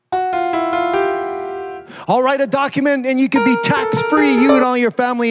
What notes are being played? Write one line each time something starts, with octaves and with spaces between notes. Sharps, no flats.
F#4
F4
E4
F4
G4
A#4
A4
A#4
G#4
A4
D5